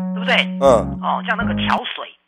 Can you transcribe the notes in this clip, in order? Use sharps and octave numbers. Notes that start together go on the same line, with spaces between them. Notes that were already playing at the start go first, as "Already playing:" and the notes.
Already playing: F#3
C#2 C#3
G#1 G#2 G#3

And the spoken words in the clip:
对不对？嗯。哦，像那个桥水。